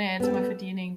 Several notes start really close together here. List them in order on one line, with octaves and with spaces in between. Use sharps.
B3 A4 C4 G3 A3